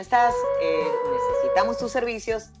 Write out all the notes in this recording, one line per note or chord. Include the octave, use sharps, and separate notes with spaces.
B4
B4
C#5
B4
A#4
B4
B4
C#5